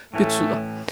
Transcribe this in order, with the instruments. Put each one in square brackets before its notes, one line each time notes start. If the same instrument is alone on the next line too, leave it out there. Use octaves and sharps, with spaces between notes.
[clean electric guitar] A2 E3 C#4 [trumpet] A3